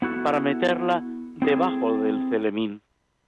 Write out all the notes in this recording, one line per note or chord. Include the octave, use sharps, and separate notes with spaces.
B3 E4 F#4 A4
C4 E4 G#4 A4